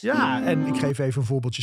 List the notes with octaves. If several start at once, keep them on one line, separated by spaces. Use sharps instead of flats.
A2 C4
F3 C4
D4
A2 C4